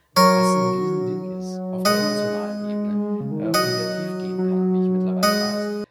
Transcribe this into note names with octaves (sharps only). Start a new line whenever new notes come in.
F#3 A#4 C#5
G#3 D#5 F#5
C#3
D#3
E3
F#3 D#5 F#5
F#3
G#3 D#5 F#5